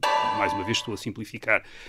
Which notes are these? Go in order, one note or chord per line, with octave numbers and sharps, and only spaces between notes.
C#5 D5 A5 B5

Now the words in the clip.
mais uma vez estou a simplificar,